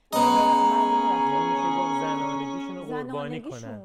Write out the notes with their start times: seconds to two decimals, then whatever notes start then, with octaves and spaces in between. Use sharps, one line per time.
0.13 B3 C#4 G#4 D#5 A#5